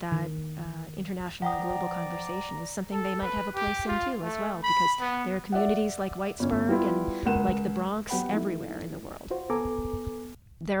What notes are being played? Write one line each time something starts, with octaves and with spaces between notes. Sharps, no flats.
D#3
F3 D5 F#5 G5 A#5 D#6
A4
B4
G4
F4
A3
B5
B3
D5 E5 F#5
G1 C#4
G3 B3 E4 F4
C#2 A#4 F#5 E7
F#3 B3 G4 F#5 G5 B5
F3 A3 D#4 E4
F4 F#4 C5
C#2 B3 A4 G#5 A#5 D6